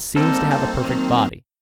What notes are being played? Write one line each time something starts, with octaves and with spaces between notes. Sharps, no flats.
G3 A#3 C4 D#4 A4
C4
D#3 F#3 A#3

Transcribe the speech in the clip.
seems to have a perfect body,